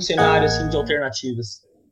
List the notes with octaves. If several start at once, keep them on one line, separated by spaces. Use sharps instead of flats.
A1 A#3 G#4 D#5 F#5 G#6